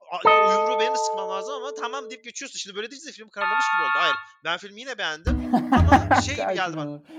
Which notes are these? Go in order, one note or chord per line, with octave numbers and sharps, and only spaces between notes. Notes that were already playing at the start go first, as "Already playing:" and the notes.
A4 D#5
A5 C#6 D#6 F6
B3 D#4
E2 G2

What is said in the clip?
O yumruğu benim de sıkmam lazım ama tamam deyip geçiyorsun. Şimdi böyle deyince film kararlamış gibi oldu. Hayır ben filmi yine beğendim ama şey gibi geldi bana.